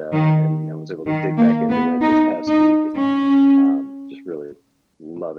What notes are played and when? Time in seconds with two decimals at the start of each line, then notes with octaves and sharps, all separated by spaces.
0.12 D#3
1.06 D#3
1.38 A#3
1.69 B3
2.01 D#4
2.48 D#4
2.95 C#4